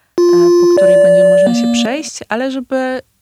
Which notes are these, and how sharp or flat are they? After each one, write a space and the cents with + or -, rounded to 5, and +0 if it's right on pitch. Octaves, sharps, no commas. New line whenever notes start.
F4 +0
D5 -25
A#3 +25